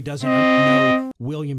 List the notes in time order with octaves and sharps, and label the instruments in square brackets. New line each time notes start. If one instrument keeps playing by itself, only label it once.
[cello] C4 [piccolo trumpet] D#5